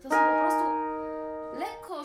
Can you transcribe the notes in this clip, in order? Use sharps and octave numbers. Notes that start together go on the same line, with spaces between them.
D#4 A#4 G#5